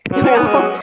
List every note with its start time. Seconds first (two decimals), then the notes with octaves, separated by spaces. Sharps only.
0.12 F#3
0.24 C#4
0.36 B3
0.47 G#3
0.57 F#3